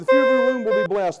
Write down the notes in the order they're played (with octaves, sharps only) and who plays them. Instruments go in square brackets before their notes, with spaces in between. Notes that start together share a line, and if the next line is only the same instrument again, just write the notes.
[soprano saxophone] C5
C5